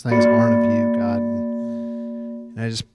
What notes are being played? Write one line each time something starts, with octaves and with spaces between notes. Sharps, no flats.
A#3 F#4 D5 B5 A6 C#7